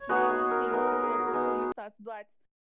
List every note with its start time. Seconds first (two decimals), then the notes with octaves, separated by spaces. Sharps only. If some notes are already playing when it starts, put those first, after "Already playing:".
Already playing: C#5
0.09 G#3 B3 D#4 F#4
0.30 G#4
0.51 A#4
0.71 G#3 B3 D#4 A#4
0.87 A#4
1.03 G#4
1.18 F#4
1.33 G#3 B3 D#4